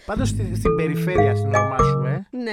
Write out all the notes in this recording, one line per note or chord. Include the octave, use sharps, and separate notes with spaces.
G#1 A2
E3 A4
G#2 G#3 G#4 F5
D#5 G#5 D6
C#3 F#3 A#4 D6